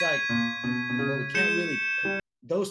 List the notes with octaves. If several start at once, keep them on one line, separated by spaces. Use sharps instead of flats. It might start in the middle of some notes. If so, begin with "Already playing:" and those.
Already playing: C#6 G#6 B6 D#7
A#2
B2
B2
C#3
G#3 G6 C#7 E7 G7
G3